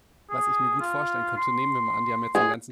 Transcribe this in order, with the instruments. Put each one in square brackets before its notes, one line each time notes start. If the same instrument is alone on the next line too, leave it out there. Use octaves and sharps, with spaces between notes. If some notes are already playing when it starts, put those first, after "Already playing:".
[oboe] G#4
F4
C6
[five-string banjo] G#4